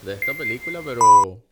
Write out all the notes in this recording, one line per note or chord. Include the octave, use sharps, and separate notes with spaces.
C7
B5